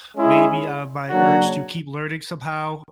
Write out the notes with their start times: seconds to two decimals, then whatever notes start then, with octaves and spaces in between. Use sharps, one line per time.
0.16 G#3 C#4 E4 G#4
1.10 C#3 F#3 A#3 D4 F#4